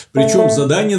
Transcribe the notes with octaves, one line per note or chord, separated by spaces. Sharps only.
A3
A3